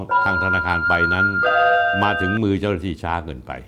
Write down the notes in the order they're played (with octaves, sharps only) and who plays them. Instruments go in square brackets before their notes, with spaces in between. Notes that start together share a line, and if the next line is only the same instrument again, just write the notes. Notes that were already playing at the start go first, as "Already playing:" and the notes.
[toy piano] C#5 B5 [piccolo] F6
[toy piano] B4 D#5 F5 [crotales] D#6 G6 F7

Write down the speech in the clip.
ทางธนาคารไปนั้นมาถึงมือเจ้าหน้าที่ช้าเกินไป